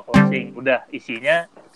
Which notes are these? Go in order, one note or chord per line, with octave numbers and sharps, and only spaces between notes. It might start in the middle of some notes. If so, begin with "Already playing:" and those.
D3 G3 C4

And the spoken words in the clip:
closing. Udah isinya